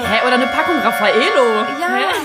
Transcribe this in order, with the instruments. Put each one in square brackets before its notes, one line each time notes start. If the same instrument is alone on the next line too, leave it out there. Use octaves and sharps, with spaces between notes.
[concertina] C#5 D5 F5 F#5 C#6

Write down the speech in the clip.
hä, oder eine Packung Raffaello. Ja. Hä?